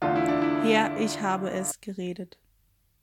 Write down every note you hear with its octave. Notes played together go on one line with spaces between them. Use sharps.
E2 D3 A3 F4
E4
D4
E4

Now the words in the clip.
Herr, ich habe es geredet.